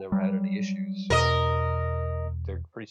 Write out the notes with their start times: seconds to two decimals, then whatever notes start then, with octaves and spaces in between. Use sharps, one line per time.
0.12 F#3 G3
1.10 E2 B2 A#4 D#5